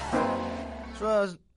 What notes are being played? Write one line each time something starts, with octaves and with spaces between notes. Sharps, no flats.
A#3 C4 D#4 B4 C5